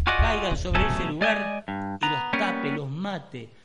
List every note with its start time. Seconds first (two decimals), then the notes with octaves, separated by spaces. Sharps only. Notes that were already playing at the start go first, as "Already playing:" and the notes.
0.07 F4 F#4 G#4 D5 D#5 F#5
0.75 B2 F#3 A3 C#4 G#4 A4
1.21 G#3 D5 D#5 G5 G#5
1.68 G2
2.03 B3 A#5
2.33 G3 A#3 B3 C#4